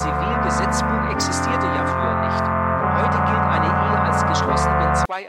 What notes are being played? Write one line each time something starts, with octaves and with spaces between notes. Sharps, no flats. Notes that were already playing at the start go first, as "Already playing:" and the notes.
Already playing: D2 D3 F3
A3 B3
F2 C3 F3 C4 D4
A3
F2 D3 F#3 G#3
D2 D3 F3 A3